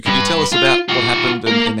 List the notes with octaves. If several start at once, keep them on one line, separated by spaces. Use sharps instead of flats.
G2 B4
F4
F4 F#5
A#3 A#4